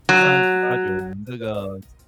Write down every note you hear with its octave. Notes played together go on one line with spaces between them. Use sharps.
F#3